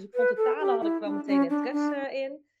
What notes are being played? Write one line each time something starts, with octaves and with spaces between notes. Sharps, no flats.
B4
A4
G4
E4
D4
C#4
D4
D4